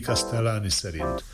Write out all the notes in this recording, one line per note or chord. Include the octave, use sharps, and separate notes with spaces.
G3 B3 E4 A4 C5
F3 C4 E4 G4 D5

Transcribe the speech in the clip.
Castellani szerint.